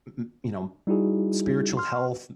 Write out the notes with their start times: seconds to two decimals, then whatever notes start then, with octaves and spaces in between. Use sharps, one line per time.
0.87 G3 D#4 E4 F#4 G#4
1.77 C6 F6